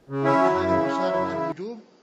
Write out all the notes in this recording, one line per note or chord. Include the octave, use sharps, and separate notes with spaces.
C#3
C#4 E4
F#3
F#2
C#3
C#4
F#3
F#2
C#3